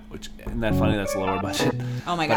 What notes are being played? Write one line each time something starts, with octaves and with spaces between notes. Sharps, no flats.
F#2 C#3 F#3 C#4
C#5 D5
F5 A5 D6 E6
D4
B3 C#4 D#4 G#4 A#4 B4
B2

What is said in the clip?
Which isn't that funny? That's lower budget. Oh my gosh!